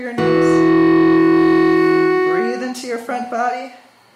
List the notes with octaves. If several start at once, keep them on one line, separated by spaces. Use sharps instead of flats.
E3 F#4